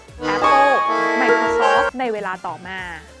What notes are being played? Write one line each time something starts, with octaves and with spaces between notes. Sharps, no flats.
D#3 B3
G#4 D#5 A5 C#6
A#3 E4 A4
A#4
C5 C#5 G5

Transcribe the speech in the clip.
Apple Microsoft ในเวลาต่อมา